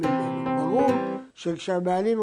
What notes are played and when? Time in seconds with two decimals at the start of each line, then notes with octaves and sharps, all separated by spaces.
0.03 C3 E3 C4
0.46 C4
0.79 B3
0.88 E3 G3 C4